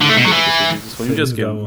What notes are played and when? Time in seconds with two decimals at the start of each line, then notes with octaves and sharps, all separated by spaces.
0.01 D3
0.09 A3
0.17 B2
0.24 F#3
0.32 E3